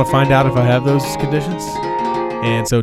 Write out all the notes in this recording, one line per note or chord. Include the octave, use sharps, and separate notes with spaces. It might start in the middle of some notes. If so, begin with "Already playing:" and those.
Already playing: C3 C4 D#4 A#4
F3
D#3 C5
C#4
D#3
C#4
D#3 G4
G#3 G#4
G#3 G4
G#3
D#4
D#4
G#4
F3 A#4
A#3
G4
F3 G#4
A#3
F3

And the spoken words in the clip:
to find out if I have those conditions. And so